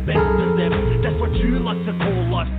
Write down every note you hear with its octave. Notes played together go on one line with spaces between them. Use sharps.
F#2 G#4 A4 A#5 B5 F6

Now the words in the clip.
best of them, that's what you like to call life's